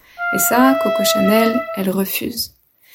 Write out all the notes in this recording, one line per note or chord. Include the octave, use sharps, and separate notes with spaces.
F5
E5